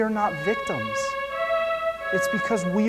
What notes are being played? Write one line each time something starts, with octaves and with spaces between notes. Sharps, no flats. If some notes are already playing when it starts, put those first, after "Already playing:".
C#5
E5
C#5